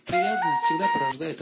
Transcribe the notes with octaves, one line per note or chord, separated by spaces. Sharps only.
F5
F#5
A#5
A#5
A#5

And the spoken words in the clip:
привязанность всегда порождает